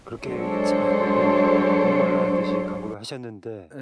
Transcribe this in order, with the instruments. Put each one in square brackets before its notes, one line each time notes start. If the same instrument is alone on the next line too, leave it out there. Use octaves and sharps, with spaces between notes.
[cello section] F#3 G#3 D4 A4 C5 C#5